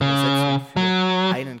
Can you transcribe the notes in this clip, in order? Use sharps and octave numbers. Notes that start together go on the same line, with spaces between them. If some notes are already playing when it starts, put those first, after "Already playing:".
C#3
F#3